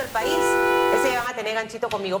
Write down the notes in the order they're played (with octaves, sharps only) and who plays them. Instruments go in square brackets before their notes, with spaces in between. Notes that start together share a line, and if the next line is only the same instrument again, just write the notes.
[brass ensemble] F4 G4 A4 B4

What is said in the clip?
del país, ese van a tener ganchito conmigo.